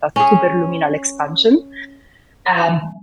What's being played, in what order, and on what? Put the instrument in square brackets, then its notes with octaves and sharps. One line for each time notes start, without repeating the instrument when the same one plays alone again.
[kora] C#4 G#4